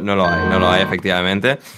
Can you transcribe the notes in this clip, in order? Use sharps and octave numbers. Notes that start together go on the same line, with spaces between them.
F2 D#3 A3 F#4 C6 G6